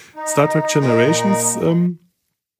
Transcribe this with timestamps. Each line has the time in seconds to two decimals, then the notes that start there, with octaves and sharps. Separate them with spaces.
0.15 D#4 D#5
0.82 A#2